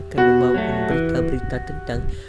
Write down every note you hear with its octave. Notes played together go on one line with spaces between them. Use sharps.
B2 F#4
F#3 A3
E3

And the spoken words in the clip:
akan membawakan berita-berita tentang